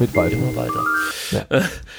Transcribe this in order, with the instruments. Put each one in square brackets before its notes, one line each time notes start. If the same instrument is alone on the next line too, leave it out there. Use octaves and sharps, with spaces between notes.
[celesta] D#4 G4 A#4 D5 C7
D6
D#6
F6
G6